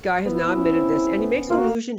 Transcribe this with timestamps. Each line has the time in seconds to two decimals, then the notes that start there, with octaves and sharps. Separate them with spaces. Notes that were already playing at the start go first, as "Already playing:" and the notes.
0.26 B3 E4
0.42 B3
0.56 C#4
0.73 C4
0.88 C4
1.19 B3
1.50 A#3 F4
1.59 F#4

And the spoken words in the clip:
guy has now admitted this, and he makes allusion